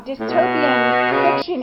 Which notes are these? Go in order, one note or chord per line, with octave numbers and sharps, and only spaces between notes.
A2
B2
C#3